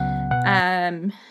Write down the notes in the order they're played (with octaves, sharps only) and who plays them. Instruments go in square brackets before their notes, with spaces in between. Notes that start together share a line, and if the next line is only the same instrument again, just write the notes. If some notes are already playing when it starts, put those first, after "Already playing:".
Already playing: [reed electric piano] C#2 C#3 F#3 B3 F#5
B2 B3 F#5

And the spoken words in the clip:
Um